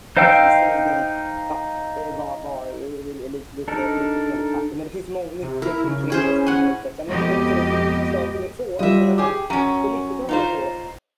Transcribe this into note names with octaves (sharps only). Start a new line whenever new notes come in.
D#4 C5 F5 G5 E6
D4 D#4 A4 A#4
C3
E4 A#4
C#3
C#4 E4 G#4 C5
F#5 G#5
F2 G#2 B2 G4 D#5
G3 F4 D#5 E5
G4 G#4 G5 D6
F#2 C#4 A#5 D#7
D#4 F4 C5